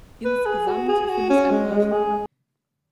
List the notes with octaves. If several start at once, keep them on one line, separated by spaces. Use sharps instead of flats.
B4
G#4
F#4
G#4
F#4
C#4
G#3
G#3
G#4